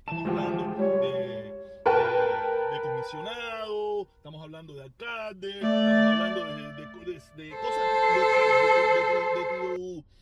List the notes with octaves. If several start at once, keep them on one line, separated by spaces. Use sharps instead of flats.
E3 A5
D2 F3 G#3 G4
G3 C#5
A#4 B4 G5 A5
A3 D5
A4 C5